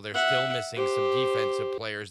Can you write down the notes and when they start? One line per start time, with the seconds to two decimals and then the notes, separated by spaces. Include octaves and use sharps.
0.14 E5 F#5
0.76 G4 C5